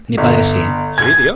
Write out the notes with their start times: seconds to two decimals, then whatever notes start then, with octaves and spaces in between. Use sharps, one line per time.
0.18 G1
0.98 G#6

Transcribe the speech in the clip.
Mi padre sí, ¿eh? Sí, tío.